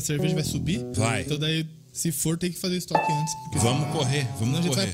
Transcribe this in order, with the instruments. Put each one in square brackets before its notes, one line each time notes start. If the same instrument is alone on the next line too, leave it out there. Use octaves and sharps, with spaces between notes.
[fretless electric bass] F#3
E1
B2
C3
C#3
[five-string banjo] A5
[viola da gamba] G#2 B2 F#3
C#3
F#2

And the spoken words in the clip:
cerveja vai subir. Vai. Então daí se for, tem que fazer estoque antes. vamos senão, correr, vamos correr.